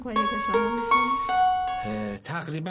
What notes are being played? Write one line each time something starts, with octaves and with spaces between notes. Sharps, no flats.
C#5
A#4
C#6
F#5
C#5